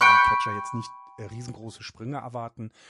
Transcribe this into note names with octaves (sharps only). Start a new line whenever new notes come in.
G5 B5 C#6 F#6